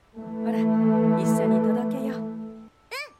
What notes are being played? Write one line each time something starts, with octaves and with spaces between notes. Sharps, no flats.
E3 A3